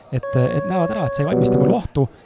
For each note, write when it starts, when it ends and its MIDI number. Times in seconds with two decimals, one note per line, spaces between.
0.23 1.28 73
1.32 1.73 47
1.32 1.73 54
1.32 1.73 55
1.32 1.73 59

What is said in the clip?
et, et näevad ära, et sa ei valmista mulle ohtu,